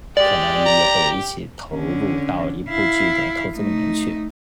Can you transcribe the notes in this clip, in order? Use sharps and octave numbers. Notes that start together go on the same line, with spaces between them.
G#3 G4 D5
A#5
D3 C#4
E4 F5
A3 D#4